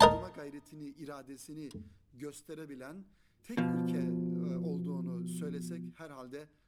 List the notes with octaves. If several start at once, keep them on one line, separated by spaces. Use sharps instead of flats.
A#4 D#5 A5
B2 F3